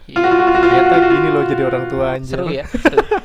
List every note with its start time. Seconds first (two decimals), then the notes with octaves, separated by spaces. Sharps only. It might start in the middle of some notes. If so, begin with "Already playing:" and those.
0.16 F4
0.24 F#4
0.31 F4
0.39 F#4
0.47 F4
0.55 F#4
0.63 F4
0.71 F#4
0.78 F4
0.86 F#4
0.94 F4
1.02 F#4
1.10 F4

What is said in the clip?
Iya. Ternyata gini loh jadi orang tua anjir seru ya?